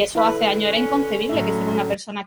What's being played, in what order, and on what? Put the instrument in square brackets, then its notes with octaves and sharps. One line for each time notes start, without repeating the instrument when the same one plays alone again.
[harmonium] D3 [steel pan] E4 B5 [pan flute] B4
[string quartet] C#4
[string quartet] A2 F#3 [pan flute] C#4 [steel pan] E5